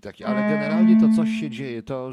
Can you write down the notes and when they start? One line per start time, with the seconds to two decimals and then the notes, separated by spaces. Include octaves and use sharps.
0.24 G#3
0.68 A3